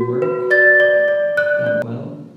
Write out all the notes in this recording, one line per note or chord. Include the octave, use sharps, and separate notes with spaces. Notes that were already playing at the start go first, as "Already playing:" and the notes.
Already playing: F#4
B4
D5 A6
D5
D5
D5 F#6
D5